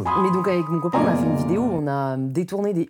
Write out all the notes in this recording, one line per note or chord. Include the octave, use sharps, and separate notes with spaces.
G#5 B5 C6 D#6
F#1 B2 F4 D5 G#5 A#5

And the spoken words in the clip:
Mais donc avec mon copain, on a fait une vidéo où on a détourné des